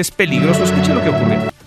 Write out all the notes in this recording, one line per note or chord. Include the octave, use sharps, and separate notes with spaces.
F#2 D3 F#3 E5
A2 F#3